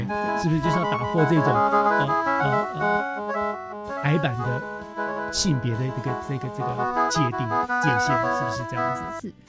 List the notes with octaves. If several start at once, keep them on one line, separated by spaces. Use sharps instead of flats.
G#3 G#5
E4
E4
G#3 B5
C#6
G#3 B5
C#6
G#3 B5
E4 F#5
G#3 C#5
F#4
C#4 G#4
G#3 G#4
G#4
E4 B4
E4 G#4
C#4 E5
G#3 F#5
E5
F#4
G#3 F#5
C#4
G#3
C#5
G#3 E5
F#4
G#3
C#4 C#5
E5
C#4 C#5
F#4
G#4
G#3 B4
G#3
E4
G#3 B4
C#5
E4 B4
G#3
E4
G#3
E4
G#3 F#4
G#3
G#3
B3 F#4
B3 F#4
E4 G#4
B4
E4 G#4
E4 F#4
B3 G#4
B3 B4
B3 G#5
F#5
E4 E5
B3 C#5
E4
E4
B3 E5
E4